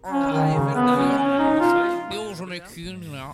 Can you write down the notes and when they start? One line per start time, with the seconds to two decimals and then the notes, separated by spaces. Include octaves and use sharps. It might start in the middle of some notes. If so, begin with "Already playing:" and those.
0.11 C#4
0.32 D#3
0.54 C#3
0.75 B3
0.96 C#4
1.18 C#4
1.39 D#4
1.60 F4